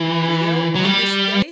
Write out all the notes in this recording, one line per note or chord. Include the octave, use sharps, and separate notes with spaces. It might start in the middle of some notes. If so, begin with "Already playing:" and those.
Already playing: E3
F#3
G3